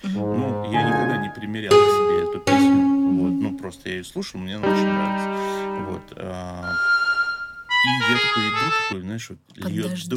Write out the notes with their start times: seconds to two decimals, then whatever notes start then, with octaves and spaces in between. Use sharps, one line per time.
0.14 G#2
0.73 F#1 A2 D3 D#4 F4 G#5
1.71 G#4
2.47 C#4
4.63 G3 D#4
6.66 F6
7.70 B5
7.87 G#5
8.01 A#4
8.15 G#4
8.32 G#4
8.55 A4
8.70 A4